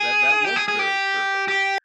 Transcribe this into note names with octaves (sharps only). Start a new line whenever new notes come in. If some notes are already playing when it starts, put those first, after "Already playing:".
Already playing: G#4
G4
G#4
G#4
G4
G4